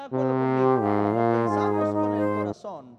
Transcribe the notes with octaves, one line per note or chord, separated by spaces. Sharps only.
C3 C5
C5
G4
G#2 F5
F5
A#2
F4
G#2 G#4
D#4
D#4
C5